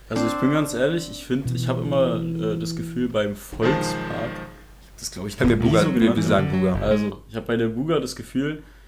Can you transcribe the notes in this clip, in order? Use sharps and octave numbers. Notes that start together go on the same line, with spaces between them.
C4 D4 C5
B2 E3
B1 D#3 F3 G#3 C5 A5
D1
D2
F#3
B3
E3
D3
F#3
F#1
G#3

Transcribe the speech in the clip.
Also ich bin ganz ehrlich, ich finde, ich habe immer äh, das Gefühl beim Volkspark, das glaube ich, kann mir Buga, so genannt, wir sagen Buga. Also ich habe bei der Buga das Gefühl,